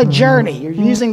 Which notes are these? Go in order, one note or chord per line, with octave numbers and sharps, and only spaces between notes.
D3
C#3
D3
G#3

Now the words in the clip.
a journey. You're using